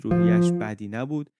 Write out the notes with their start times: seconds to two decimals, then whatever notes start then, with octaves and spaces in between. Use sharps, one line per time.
0.11 F3